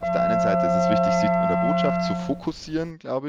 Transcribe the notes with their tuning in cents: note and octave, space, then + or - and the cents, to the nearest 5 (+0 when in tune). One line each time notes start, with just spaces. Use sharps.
F3 +30 E5 +40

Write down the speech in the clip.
Auf der einen Seite ist es wichtig, sich in der Botschaft zu fokussieren, fokussieren, glaube